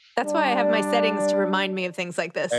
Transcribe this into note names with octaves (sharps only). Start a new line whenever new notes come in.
G3 D4